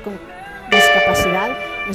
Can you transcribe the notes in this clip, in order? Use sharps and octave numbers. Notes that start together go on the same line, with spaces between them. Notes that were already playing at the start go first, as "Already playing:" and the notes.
G#4 D5 F5 G5